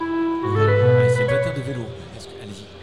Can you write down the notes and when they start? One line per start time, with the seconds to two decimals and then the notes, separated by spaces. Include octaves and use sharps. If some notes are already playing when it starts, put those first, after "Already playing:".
Already playing: E4
0.43 G#2 F#4
0.56 A4
0.68 B4
0.80 B2
1.15 B4
1.28 C#5